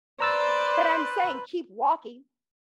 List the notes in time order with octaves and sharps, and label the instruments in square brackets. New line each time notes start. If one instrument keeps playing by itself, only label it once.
[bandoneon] B4 [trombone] C5 [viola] D5 [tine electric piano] A#5 E6 A6